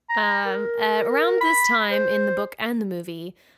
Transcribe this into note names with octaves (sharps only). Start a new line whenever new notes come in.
A#5
A#4
B5
C5